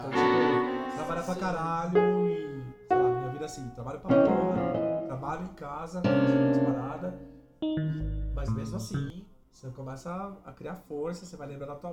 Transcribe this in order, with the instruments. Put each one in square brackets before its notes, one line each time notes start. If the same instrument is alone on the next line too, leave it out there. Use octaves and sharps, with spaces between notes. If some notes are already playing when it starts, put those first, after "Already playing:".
[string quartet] B3 C#4 D4 F#4 A4 A#4
C4
[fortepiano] G#4
F#4
[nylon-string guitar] C3 E3 C#4 G#4 D#5 G5
F#3 G#3 C5
E2 C#3 F3
E3 D#5
[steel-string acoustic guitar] C3 A#3 C#4 D4
[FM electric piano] D#4
D#3
G#1
A2
C#3